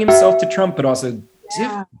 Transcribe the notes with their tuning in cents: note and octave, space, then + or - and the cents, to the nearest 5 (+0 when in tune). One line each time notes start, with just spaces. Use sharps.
F#4 +40 E5 +0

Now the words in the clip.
himself to trump but also di- yeah.